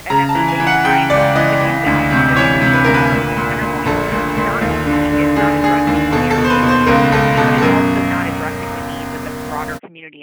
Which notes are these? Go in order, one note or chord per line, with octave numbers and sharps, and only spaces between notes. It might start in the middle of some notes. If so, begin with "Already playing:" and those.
C#3 A#5
A5
E3
G#5
E3
F#5
C#3 G5
C#2 D5
E3 D#5
E3
D2
C3
E3 C#5
C3
B4
D2 A#4
B4
A#2
A#2
A#2
A#1 A4
A#2
A#2
D#2
D3
D3
D3 G#4
D3 G#4
D#2
B2 A4
A4
B2
C5
B4
B2
C5
C#2 A#4
C#2 A4
B2 A4
A4
F#2 A#4